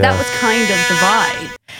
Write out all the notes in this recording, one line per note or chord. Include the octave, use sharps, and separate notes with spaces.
B3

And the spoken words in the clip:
That was kind of the vibe.